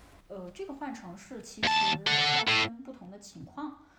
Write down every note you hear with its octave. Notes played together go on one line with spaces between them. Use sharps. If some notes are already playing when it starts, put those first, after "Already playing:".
D#2 A5
A4 F#5
A2